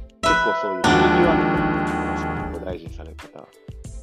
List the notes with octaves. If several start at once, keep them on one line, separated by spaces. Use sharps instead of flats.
B4 E5
D#2 G#2 F3 D4 F#4